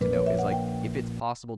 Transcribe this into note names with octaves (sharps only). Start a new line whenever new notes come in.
A#1 A#2 A#3 B4
C#5
E5
F#5
G5